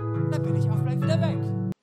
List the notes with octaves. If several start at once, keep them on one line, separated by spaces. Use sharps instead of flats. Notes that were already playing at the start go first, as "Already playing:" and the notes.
Already playing: A2 G#4 B4
C#3 E3
A2 F#3
B2 F#3
A2 E3 A4 C#5
A2 F#3